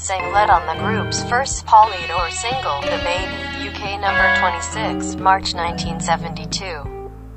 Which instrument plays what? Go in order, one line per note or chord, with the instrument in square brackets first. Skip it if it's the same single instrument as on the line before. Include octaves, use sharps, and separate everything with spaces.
[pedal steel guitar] F4 C5
[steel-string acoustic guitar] A#4 F#5
[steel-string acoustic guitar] A2 D#3 G3 [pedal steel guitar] G5
[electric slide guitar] F#4
[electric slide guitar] C#4 [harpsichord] D4 D5
[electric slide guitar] G3 [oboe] C#5 [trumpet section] F5 F#5 B5
[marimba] C#3 F#3 D#4
D#3 E3 F#3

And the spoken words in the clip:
sang lead on the group's first Polydor single, The Baby, UK number 26, March 1972.